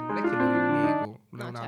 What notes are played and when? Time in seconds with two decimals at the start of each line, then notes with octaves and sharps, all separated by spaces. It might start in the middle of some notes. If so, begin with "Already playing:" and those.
Already playing: D#4
0.09 G#3
0.24 D4 F4
0.40 C4
0.54 F3
0.69 D3
0.83 D#4